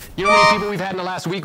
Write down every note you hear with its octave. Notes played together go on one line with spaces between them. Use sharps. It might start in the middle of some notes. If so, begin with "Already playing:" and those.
D#5 A#5 C6 D6